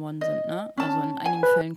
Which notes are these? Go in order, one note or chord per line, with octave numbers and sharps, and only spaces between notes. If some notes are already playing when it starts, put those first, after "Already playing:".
D#5
C#4 A5
G#5
B4